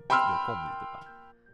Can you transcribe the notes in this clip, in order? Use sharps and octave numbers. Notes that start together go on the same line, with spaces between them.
G5 B5 C6 E6 F6